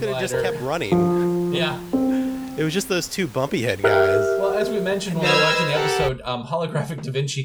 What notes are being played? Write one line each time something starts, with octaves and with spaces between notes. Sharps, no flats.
A#4
F3
C4
G4 A#4 E5 F6 F#6
B4 C5 D#5 E6 F6 G#6
G4 A4 A#4 F#5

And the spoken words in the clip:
they could have just kept running. Yeah. It was just those two bumpy head guys. Well, as we mentioned when we then- were watching the episode, um, holographic Da Vinci